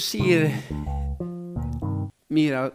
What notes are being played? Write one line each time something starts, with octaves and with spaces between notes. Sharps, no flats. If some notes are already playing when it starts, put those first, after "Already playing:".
C3 D#3 F#3 G#3
D2
C#2
F3
D2 A#2
G2 C3 D#3